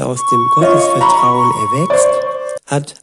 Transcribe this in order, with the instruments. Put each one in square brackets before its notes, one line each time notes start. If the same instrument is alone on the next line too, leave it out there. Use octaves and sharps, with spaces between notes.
[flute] C#6
[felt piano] F4 C#5 D#5
A#5 B5
C5 D5